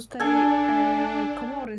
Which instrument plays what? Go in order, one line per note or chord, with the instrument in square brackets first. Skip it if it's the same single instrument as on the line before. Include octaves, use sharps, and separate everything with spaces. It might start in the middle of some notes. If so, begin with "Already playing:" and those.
[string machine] D4 [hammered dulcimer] A4 G#5